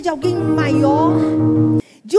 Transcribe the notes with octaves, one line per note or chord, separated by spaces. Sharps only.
A#2 D#4
A#2 G4
D#4
A#2 C#4
A#2 D#4
A#2 G4
E4
A#2 D#4
A#2 D#4
A#2
A#2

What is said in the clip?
de alguém maior, de